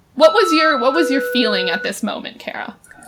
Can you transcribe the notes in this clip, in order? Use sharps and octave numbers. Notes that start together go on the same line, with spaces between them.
E6
B4